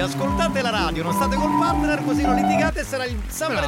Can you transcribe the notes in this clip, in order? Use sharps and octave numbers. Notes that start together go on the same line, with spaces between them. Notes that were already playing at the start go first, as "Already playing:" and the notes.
Already playing: C#3
G3 B5
F#2
E3
G3 B5
D3 A#5
B5
A#5
D3 G5
D3
G3 F#5
F#5
C#3 E5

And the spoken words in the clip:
Ascoltate la radio, non state col partner, così non litigate e sarà il San Bravo,